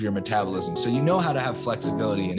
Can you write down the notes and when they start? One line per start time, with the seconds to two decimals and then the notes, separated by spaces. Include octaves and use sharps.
0.05 C#4
0.13 E4
0.21 F#4
0.31 G#4
0.39 B1 B2 G#3 B4
0.58 G#4
0.75 F#4
0.94 E4
1.11 C#2 C#3 F#3 E4
1.83 F#1 F#2 E3 G#3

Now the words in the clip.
your metabolism. So you know how to have flexibility and